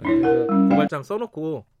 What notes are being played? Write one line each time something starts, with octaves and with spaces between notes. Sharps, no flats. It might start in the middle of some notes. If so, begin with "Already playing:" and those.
D4 E4 C#5
A#4 F#5
G3 C#4
A3 D4 D5 F5 G5